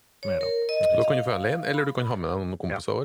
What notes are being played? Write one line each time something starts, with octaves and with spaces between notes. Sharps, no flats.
C#5
A#4
D#5
F5
B5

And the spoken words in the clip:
som er igjen. Så da kan du få alene, eller du kan ha med deg noen kompiser òg,